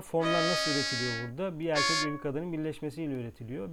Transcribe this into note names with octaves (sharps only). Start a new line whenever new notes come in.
C#4 D#5
F4 C#5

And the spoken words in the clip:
Formlar nasıl üretiliyor burada? Bir erkek ve bir kadının birleşmesiyle üretiliyor.